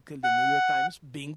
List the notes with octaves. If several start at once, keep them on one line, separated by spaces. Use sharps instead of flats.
F#5